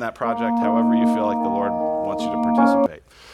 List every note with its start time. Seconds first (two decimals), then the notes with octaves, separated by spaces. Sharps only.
0.23 A#3
0.62 A#3 D#4
1.01 A#3
1.40 D#3
1.80 D#3
2.19 A#3
2.57 A#3 C#4